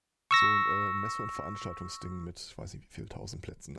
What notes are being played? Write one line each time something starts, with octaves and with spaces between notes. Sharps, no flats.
C#6 E6 A#6